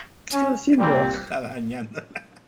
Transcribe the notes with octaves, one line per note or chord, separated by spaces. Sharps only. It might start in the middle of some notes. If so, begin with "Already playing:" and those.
C#4
A#2 G3 C4